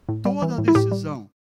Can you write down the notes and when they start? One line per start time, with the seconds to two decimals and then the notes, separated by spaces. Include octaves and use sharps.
0.09 A2
0.25 G3
0.42 E3
0.58 A2
0.68 E4
0.75 A2 G4
0.91 G3